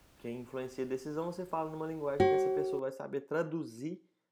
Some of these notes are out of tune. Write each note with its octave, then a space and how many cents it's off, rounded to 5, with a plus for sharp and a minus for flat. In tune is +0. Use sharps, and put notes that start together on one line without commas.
F#4 +40 C#5 -35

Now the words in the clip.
quem influencia a decisão, você fala numa linguagem que essa pessoa vai saber traduzir